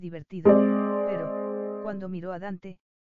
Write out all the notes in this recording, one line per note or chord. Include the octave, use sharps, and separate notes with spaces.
G#3 C4 D5